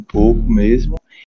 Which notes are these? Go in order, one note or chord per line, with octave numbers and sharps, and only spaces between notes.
D1 F#3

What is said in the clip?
pouco mesmo.